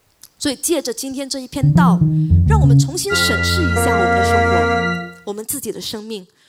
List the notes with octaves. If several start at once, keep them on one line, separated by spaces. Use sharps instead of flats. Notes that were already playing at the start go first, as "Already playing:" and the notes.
D3
F3
D#3
F2
D2
C#3
F2 F6 B6
A#3